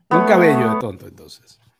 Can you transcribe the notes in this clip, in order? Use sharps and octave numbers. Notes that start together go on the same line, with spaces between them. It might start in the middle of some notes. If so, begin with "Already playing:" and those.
A3 B3 C#5